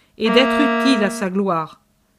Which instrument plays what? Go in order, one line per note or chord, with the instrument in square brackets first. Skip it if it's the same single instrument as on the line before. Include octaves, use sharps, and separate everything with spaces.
[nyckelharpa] A#3 E5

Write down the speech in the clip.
et d'être utile à sa gloire.